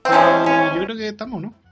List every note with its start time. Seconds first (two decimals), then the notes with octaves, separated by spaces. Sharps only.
0.05 C4
0.12 C3 F3 G#3 C#4
0.46 C#4